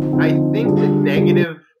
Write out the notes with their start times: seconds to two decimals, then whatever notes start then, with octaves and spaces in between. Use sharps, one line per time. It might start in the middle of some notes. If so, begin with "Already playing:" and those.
Already playing: D3 F3 C4 D#4
0.13 D3 F3 C4 D#4
0.65 D3 G3 D4 F4 G#4
1.16 D3 G3 D4 F4 G#4